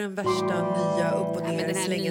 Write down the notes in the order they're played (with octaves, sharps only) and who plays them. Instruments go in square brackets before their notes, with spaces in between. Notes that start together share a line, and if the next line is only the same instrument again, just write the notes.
[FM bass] A2 [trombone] E3 [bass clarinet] G3 [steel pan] F#4 C6 D6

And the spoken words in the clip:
den värsta nya upp och Ja, ner, här slänga